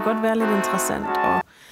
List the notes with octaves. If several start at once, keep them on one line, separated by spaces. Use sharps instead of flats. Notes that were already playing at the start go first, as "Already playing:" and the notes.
Already playing: A3 D#4 F#4
A3 C4 D#4 F#4
G#3 C#4 F#4 A5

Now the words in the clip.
godt være lidt interessant, og